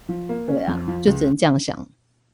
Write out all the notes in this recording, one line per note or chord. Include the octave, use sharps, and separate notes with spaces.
F3
A#3
C#4
F2
F3
C#2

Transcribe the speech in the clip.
对啊，就只能这样想，